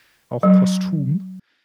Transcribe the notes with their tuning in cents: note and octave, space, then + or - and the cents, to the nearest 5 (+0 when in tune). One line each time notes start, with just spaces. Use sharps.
F#3 +15